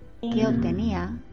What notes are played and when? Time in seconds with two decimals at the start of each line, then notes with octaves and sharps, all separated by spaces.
0.23 A#3
0.32 B2
0.41 C3
0.49 A#2
0.58 E2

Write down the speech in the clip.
que obtenía,